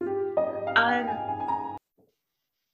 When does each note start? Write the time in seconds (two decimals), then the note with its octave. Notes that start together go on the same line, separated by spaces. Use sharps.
0.01 F4
0.06 G4
0.37 D#5
0.67 F5
0.88 G5
1.07 G#5
1.28 G#5
1.40 G#5
1.48 A#5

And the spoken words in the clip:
Um,